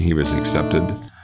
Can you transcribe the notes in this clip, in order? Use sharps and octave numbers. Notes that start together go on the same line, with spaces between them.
A#2 A3 D4 D#4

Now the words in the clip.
He was accepted